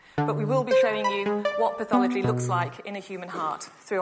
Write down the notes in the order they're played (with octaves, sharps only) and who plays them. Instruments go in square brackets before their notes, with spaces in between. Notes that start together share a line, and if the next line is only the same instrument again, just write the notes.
[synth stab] D3
C5
B5
G#3
D5
B3
B2